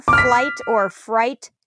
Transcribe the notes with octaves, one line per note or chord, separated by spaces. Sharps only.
D6
F6
B6